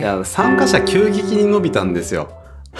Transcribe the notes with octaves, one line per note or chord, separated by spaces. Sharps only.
G2 F#4 A5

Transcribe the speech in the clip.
や参加者急激に伸びたんですよ